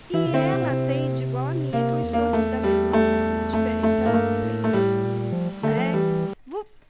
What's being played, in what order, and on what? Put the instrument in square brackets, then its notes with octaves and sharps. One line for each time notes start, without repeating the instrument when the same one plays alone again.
[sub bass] E3 [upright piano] E4
[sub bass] C3
[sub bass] D3 [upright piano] C4
[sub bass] C3
A#2
C3
[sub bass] C3 [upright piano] A#3
[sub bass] E2
[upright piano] A#3
A3
G3
A3
[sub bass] F2 [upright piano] A3
[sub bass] E2
[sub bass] F2 [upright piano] A3
[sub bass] F2
[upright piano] A#3
[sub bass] A2
[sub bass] G2 [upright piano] A3
[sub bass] A2
[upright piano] A3
[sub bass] A2 [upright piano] G3
[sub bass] A#2
F3
[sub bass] D3 [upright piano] A3
[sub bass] F3
[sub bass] E3 [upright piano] G3